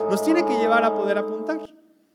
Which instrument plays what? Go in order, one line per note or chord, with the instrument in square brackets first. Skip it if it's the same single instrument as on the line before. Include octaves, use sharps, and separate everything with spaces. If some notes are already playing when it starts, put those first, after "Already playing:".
Already playing: [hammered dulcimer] A2 G#3 D#4 G#4
A2 G#3 D#4 G#4